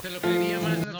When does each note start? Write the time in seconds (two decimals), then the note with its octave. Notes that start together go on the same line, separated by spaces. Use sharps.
0.23 F3 A3 F4
0.62 E3